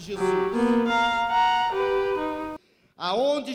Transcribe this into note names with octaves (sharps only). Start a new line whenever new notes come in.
F#3 G4
A#3 B3
F5 A#5
F#5 A#5
G4 B4
D#4